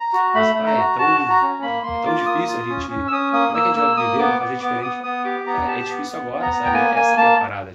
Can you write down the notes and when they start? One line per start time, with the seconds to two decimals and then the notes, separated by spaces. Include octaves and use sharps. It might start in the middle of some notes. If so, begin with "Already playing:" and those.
Already playing: A#5
0.13 F#4
0.34 A3 B5
0.55 A3
0.66 A#5
0.77 F#4
0.99 F#4 A5
1.20 F#4
1.30 A#5
1.42 C#4
1.62 A#3 B5
1.83 A#3 C6
2.05 F4 D6
2.26 A#3 D#6
2.48 F4
2.69 C#4
2.90 C#4
3.08 E6
3.11 C#4 D#6
3.33 A#3 D#6
3.54 A#3 E6
3.76 A#3 E6
3.97 A#3 D#6
4.19 B3 D6
4.40 B3
4.60 B3 D6
4.82 B3 D#6
5.03 B3 D#6
5.24 G4 D6
5.46 B3 A#5
5.67 G4 A5
5.89 B3
6.10 B3
6.32 B3
6.43 A#5
6.53 B3
6.65 G5
6.74 A#3 G#5
6.96 A#3 G#5
7.17 A#3 A5